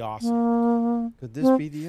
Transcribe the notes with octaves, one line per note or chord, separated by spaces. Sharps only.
A#3
C4